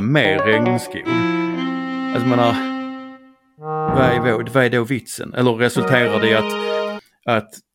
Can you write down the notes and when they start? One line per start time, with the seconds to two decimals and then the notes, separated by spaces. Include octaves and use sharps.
0.25 D#3
0.39 C#5
0.53 D4
0.66 F#3
1.06 F3 E4
1.56 C4
3.60 D#3
3.88 A#1 E2 G2
4.05 F3
5.75 F#3 A#4 D#5
6.07 G#3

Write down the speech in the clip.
mer regnskog? Alltså menar, vad är, vad är då vitsen? Eller resulterar det i att, att